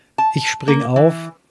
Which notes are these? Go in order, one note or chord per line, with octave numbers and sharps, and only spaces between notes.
A5
A#3
E3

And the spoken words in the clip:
ich springe auf,